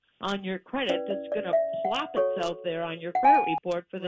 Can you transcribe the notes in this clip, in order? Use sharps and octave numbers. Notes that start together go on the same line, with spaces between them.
C#4 E4 B4 D5
D5
D5
E5
F#5
F#4 A4 C#5 C#6
F#5
G#5
A5